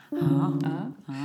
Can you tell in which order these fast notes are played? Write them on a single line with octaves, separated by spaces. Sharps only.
D4 F4 E3 D3 C#4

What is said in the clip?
Ja. Ja.